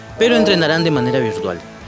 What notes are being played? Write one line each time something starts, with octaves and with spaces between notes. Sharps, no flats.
A2 C3 D#3 A#4 D#5
A4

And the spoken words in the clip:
pero entrenarán de manera virtual,